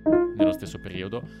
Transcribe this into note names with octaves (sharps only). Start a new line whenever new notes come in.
D#4
F4
D#4